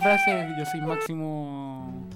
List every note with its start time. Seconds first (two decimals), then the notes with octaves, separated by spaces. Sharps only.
0.01 G5
0.31 E5
0.44 F#5
0.86 B4
0.90 A4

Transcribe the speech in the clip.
frase? Yo soy máximo...